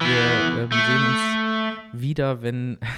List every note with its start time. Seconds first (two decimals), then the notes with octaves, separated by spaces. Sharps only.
0.01 E3 B3
0.72 A3